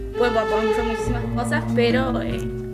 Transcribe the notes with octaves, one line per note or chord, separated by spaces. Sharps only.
A4
A#2